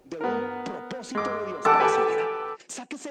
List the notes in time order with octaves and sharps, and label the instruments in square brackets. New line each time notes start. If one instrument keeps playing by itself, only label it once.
[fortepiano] B3 A#4
G#3 D6
[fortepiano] G4 F#5 A5 [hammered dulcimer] A4 D6
[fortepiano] G4 B4 G#5